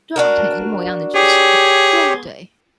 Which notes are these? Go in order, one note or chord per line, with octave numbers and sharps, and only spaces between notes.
D4 F#4 A#4
G4 G#4 C#5